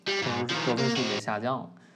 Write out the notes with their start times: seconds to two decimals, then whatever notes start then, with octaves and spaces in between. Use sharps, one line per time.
0.08 G3
0.22 G#2
0.50 D#3 F3
0.78 A#3
0.96 C4 F#4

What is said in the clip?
同时得分数据也下降了。